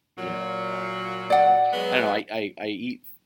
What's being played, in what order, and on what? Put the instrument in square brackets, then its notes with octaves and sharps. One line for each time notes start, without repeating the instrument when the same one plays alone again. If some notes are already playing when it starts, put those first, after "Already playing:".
[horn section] A#2 F#3
[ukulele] D5 F#5
[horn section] F#3 G#3 B3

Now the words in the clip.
you know um, I don't know I, I, I eat